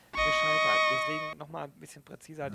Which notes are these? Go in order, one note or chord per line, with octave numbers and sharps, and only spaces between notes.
D#5 C#6